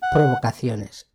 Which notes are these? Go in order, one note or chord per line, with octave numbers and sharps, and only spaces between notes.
F#5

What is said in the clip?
provocaciones.